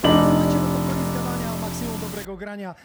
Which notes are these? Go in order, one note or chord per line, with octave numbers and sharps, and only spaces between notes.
F1 D4 D#4 F#7